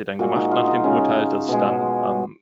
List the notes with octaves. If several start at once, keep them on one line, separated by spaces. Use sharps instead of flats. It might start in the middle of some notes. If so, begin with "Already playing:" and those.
A#2 G#3 F#4
D#4
F4
D#4
C#3 G#3 C#4
B2 G#3